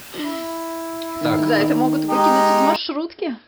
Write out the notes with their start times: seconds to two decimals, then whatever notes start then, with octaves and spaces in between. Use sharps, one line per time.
0.23 E4
1.21 D#3
2.08 G#3 D#4 G4